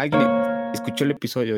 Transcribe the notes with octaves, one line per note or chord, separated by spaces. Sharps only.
A#3 C#5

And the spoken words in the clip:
alguien escuchó el episodio